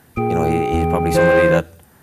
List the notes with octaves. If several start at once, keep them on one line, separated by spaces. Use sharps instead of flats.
A#2 G#4 G5
E2
E3 C5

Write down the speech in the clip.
you know, he, he's probably somebody that